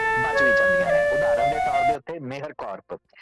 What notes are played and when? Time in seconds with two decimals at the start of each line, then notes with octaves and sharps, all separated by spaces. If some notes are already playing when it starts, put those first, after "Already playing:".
Already playing: A4
0.34 C#5
0.85 F5
0.89 D5
1.37 F5
1.54 F#5
1.71 F5